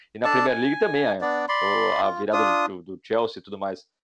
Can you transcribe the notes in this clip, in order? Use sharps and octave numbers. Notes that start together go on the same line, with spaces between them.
D4 A4 D5 A5
G#5
B3 D4 D5
D5 B5 C6
F4
D4 F4 D#6